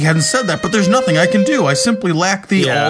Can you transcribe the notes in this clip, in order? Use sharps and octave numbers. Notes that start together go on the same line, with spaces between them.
D#5
C5